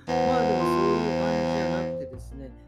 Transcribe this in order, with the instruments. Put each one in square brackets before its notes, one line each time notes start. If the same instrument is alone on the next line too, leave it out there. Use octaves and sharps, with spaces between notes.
[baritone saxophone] E2 [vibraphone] B4 C5 F#5
[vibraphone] F4 B4 C6
C5